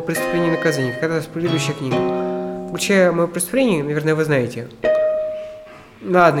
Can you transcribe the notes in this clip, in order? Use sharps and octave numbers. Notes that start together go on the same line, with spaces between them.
C4 F4 D#5
C#3 E5 C#6
F#3 C4 D#5
D#5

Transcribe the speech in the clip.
«Преступление и наказание», как раз предыдущая книга. Включая мое преступление, наверное, вы знаете. Ладно,